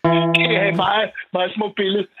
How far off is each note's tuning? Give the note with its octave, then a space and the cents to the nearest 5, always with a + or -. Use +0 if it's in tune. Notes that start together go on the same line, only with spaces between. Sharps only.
E3 +0 E4 +45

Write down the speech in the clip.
Det er et meget, meget smukt billede.